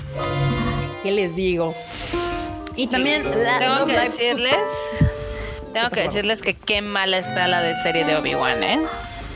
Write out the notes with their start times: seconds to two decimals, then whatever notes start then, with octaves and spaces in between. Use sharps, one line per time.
0.15 G2 F4 B4 C#5 D#5 F5 D#6
2.13 F4
2.32 D#4
3.04 G4 G#4
3.23 C#3 G3 A#3 G#4
3.79 D#4 E4
4.52 A4 D5 B5
7.23 A2 C3 F#5 A#6
7.55 F6
7.97 C4 D4
8.31 G4 A#4 D#5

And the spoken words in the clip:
¿Qué les digo? Y también la Tengo Love que Live- decirles. Tengo que decirles que qué mala está la de serie de Obi-Wan, ¿eh?